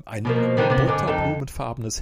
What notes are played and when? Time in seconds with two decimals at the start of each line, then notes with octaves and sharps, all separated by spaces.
0.25 B2 F3 A#3
0.57 D3 D#3 G3
0.70 C3 B3
0.87 G#2 D3
1.07 F2 D#4 A4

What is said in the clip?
ein butterblumenfarbenes